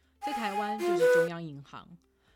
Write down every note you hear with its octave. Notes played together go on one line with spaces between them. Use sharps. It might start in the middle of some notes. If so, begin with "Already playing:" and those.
G#5
F4
B4